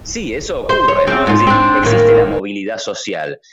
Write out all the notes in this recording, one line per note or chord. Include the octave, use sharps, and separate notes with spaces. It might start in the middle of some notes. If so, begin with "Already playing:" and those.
C5
C#5
C#3 C4
G#2 F4
C4 D4
A2 D#3 A#3